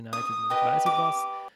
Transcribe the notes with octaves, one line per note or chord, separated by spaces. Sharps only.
D#6
G4 B4 D#5
D6